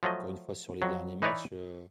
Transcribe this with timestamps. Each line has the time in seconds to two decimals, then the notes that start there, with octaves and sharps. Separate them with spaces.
0.03 F3 F#3 A3 D#5
0.82 F2 F#3
1.22 E3 D#4 E4 B4 C#5 D5